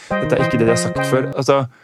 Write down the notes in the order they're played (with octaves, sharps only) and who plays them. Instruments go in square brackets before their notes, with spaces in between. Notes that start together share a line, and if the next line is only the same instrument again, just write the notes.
[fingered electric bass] G3 [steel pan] C5 D#5 G5
[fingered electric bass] D#3
[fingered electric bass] E3 [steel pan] C5 D#5 G5
[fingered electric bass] D#3
[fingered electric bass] F3 [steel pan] C5 D#5 G5
[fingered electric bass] C#3 [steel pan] C5 D#5 G5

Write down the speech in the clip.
Dette er ikke det de har sagt før. Altså,